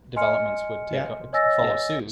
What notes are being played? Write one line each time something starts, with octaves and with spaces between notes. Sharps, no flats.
D#5 G#5 C6 F6 C#7
C#5 D#5 G#5 E6 A6 A#6